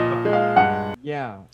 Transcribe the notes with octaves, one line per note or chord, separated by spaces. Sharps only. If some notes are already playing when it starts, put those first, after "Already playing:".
Already playing: A#2 F3 D#5
G#3
F5
G2 F#5